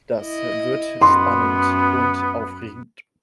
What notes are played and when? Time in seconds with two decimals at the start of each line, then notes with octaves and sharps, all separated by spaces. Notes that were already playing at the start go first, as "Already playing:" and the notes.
0.19 E4 D#5
1.02 F#2 B3 C6